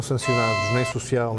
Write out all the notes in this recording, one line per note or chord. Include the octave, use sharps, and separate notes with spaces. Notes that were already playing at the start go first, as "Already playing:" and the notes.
E5 C6